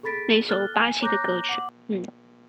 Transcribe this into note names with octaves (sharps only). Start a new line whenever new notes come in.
G#4 A4 B5 A6 B6 D7
A4 F6 F#6 A6 G7
G#5
C#5 A#5 D6 F#6 G6 A#6
F#5 D6 F#7